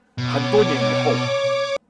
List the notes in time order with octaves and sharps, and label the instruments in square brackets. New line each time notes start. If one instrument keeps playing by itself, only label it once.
[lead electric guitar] B2 [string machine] C#5 D6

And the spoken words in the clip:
很多年以后，